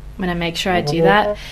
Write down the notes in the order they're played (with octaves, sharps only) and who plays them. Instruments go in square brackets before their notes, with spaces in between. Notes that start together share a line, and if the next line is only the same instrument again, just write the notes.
[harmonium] A2
D3
E3
G#3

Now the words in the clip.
when I make sure I do that,